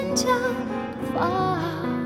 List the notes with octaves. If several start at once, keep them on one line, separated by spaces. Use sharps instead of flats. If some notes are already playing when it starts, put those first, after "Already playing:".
E1 D2 C#3 A3 B3
A#3 C4
A#3 C4
E1 D2 C#3 A#3 C4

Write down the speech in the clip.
强的防